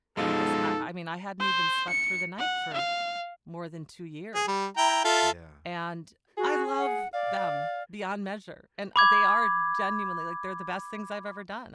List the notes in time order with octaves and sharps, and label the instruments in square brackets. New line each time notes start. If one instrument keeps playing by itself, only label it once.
[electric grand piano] F#2 B2 F3 [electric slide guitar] G#3 B3 F4 [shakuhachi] D#4 [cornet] A4
[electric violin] C5
C#7
F#5
F5
[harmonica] G#4
G3
E4 G5 A#5
F4 A4 E5
[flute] F#4 [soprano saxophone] G#4
[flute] F#5
[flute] D5 [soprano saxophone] F5
[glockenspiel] B5 D6 G#6